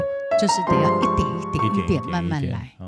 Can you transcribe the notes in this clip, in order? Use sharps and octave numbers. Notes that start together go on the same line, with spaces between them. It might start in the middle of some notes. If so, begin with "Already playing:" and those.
Already playing: C#5
E5
A#5
G2 F3 G#3 C6
C6
C#6
C#6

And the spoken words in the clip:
嗯就是得要一点一点一点慢慢来，